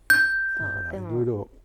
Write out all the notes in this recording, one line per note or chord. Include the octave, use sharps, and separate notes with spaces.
G6